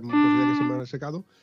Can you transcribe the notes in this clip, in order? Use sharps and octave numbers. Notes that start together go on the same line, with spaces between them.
D4